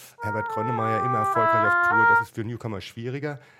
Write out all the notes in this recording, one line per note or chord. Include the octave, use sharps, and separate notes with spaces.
A#4
A4
G4
E4
F4
A#4